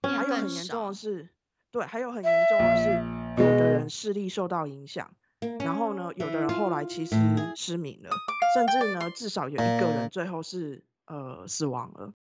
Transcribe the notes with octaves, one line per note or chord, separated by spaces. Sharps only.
C#4
E5
A#1
B2 G#3 D#5
A#3
C#4
E3
F4
A2
G#4
D#6
D6
F5
G5
D5
C6
A#2